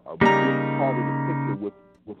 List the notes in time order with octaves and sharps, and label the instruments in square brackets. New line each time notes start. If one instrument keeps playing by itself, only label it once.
[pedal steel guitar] C#3 A#3 D#4 [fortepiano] G3 A#5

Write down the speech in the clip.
a big part of the picture with with